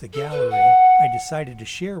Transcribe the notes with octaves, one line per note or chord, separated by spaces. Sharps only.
A4
B4
F#5